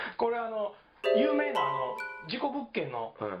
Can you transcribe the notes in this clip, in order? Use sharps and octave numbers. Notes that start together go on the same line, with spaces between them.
G4 G#4 C5 D5 E5
A5 B5 C6 B6
F#6 D7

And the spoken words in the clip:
これあの有名なあの事故物件のはい。